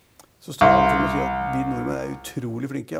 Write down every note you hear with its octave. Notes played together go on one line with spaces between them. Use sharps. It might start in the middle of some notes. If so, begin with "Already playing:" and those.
C2 E5 F5 C6